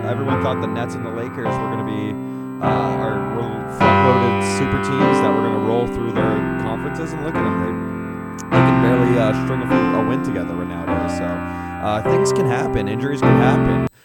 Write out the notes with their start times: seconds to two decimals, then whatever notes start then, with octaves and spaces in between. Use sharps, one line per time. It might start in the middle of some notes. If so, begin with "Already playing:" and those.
Already playing: A2 G3 F4
0.27 G2 F3 C4 A4
1.45 C3 G3 C4
2.63 D2 C3 G3
3.80 G2 G3 F4
4.99 D3 G3 C4
6.16 C2 C3 F3
7.34 G2 F3 A3 C4
8.52 C2 C3 F3 C4
9.69 D3 F3 C4
10.87 F2 F3 D4
12.05 C3 G3 C4 G4
13.22 C2 C3 F3 A3 D4